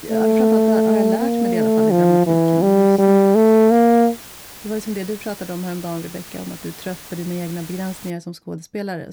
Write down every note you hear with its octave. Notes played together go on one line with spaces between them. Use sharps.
A3
A#3
A3
F3
E3
G3
G3
A3
A#3